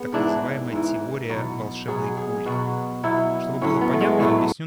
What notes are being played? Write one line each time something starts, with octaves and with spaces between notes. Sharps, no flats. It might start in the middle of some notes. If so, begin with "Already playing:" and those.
Already playing: B3 G#4
G#2 E3 D4
G#2 E3
B2 F#3
B2 F#3 G#4
G#4
B2 F#3 F#4
B2 F#3 E4
A2 F#3 C#4
B3
A3
G#3
A2 F#3 A3